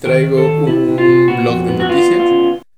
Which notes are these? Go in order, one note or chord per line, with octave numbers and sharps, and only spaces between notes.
D#3 A#4
D#3
A4
D#3
C3 E4
C3
F4
C3
B3 F#4
F2
B3
F#4
B3 F4
B3
F4
C#3